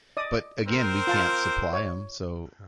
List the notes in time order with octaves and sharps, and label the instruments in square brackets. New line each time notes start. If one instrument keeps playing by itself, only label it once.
[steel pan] D5 D#5 D#6
[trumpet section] C4 A#4 C5
[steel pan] F4 F5 A5
C#5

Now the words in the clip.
But again, we can't supply them, so